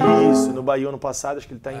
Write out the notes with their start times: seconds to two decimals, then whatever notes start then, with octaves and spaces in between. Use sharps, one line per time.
0.01 C4
0.04 G#4
0.07 A3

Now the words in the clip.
Isso, no Bahia ano passado, acho que ele tá É.